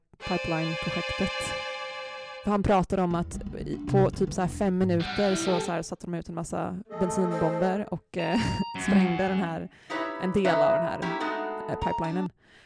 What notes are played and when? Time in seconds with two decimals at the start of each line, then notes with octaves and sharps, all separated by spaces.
0.21 C5 D5 G#5
3.11 E2
3.34 G#3
3.46 D3
3.60 A3
3.73 D4
3.87 C3
4.01 A1
4.13 D3
4.27 E3
4.45 E1
4.82 G#2
5.00 B1 G3 F#5
5.18 F#5
5.30 E4
5.47 G4 A4
6.90 A3 G#4 A4 D#5
7.32 C5
8.19 A#5
8.75 F#2
9.90 D#4 E4 G4 B4 C#5
10.44 E3 C#4 D#4 B4 D#5 E5
11.02 A#3 C#4 E4 G4
11.20 G#3 A3 B3 D#4 F#4
11.81 A#5
12.04 D4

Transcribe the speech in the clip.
Pipeline-projektet. han pratade om att på typ så fem minuter så, så satte de ut en massa bensinbomber och eh, sprängde mm. den här, en del av den här eh, pipelinen.